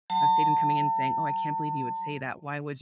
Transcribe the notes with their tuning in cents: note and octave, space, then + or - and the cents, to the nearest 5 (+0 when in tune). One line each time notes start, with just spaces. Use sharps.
F#3 +0 A5 +40